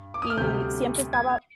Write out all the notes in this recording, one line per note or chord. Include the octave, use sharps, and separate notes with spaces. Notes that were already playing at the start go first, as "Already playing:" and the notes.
Already playing: G2
D6
D#6
F6
D2 C3 G3 G6
G#6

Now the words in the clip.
y siempre estaba